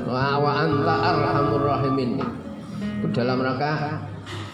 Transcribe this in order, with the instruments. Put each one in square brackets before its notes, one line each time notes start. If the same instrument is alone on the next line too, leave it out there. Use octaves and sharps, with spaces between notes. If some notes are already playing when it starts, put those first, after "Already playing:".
[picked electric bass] C3 F#3 B3 [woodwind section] G#4
[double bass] A#1 E4 [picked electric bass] A2 A#3 C4 [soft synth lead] D6
[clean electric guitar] G#3
G3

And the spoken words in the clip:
Wa, wa anta arhamur rahimin. Dalam rangka